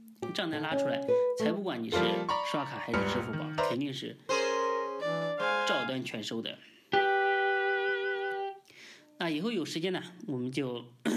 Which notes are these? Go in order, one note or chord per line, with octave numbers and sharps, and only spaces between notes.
G4
D3
C#4
B4
A3
F3 G3 A#3 F4 A4
D5 A#5 B5 C#6
D#1 G#2 G3 B4 F6 C#7
D#3
B4 C5 D5 E5 A#5
C#4 G#4 A#4 C5
E3 D4 D5
G#3 C5 F5 G#5
G4 B4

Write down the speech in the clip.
账单拉出来，才不管你是刷卡还是支付宝，肯定是照单全收的。那以后有时间呢，我们就